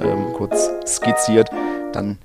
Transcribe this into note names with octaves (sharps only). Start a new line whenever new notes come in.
E4 G#4 B4
F4 G#4 C5 D#5
A#4 D#5 F#5
D4 F4 A#4 D5